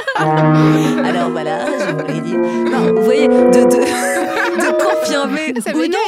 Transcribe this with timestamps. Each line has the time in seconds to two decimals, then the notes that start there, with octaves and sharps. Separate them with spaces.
0.20 D#3 E4
0.41 B3
0.62 G#4
0.84 B3
1.05 A#4
1.26 F#4
1.47 D5
1.69 F#4
1.90 D#3 C#4
2.11 A#3
2.32 F3 F4
2.54 A#3
2.75 F3 A4
2.97 F5
3.18 B3 C5
3.38 F4
3.60 G#4
3.82 F#5
4.02 C#5
4.24 E4
4.45 F4
4.66 D#5
4.87 A#4
5.09 C#4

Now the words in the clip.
Alors voilà, je voulais dire. Non, vous voyez, de, de, de confirmer Ça ou non.